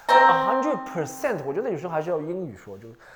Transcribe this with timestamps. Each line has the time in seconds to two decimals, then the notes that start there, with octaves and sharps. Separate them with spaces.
0.09 C4 C5 A#5